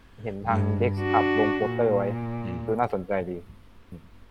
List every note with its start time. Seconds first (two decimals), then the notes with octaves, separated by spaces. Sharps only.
0.50 G2
0.97 D4 F#4
1.66 A#2